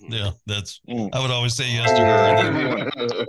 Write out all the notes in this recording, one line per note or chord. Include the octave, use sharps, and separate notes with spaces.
A4 C5 E5 F5 A5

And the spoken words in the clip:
yeah, you. yeah, that's, Mm. I would always say yes to her. And then